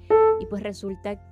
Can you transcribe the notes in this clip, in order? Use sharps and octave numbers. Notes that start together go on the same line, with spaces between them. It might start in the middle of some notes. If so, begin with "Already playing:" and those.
A4